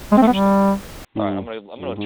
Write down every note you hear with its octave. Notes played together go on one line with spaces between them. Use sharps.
G#3
C4
A3
B3
G3